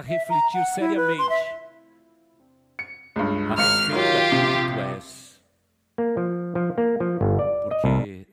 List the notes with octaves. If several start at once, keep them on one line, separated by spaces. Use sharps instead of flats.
E5
A#5
F#5
E4
B4
C6
E5
C#7
C#2 G2
G#1 F5 F6 C#7
D#3 F#3 F4 G4
A#1 C3 D6
A#3
F3
F3
A#3
F3
G1
D5
D#5
C2